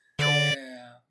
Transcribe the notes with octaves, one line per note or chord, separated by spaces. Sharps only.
D3 D5